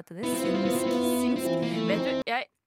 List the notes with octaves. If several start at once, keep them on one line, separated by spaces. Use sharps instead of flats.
B3 E4
C4 F4
B3 E4
C4 F4
B3 E4
C4 F4
B3 E4
F4
E4
F4
E4
C4 F4
E3 E4
A#3
A3
D#3 C4 D#4